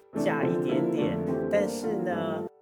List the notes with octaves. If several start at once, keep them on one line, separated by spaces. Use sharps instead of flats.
C3 E3 A3 D4
D3 F3 C4
D3 F3 A#3 E4
F2 D3 A3 D4
E3 A3 C4 G4
G3 A#3 D4 A4 C5
E3 A#3 F4 A4
G2 F3 A3 D4